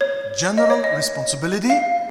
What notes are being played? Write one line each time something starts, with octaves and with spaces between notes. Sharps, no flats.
C#5
D#5
C#5
D#5
F5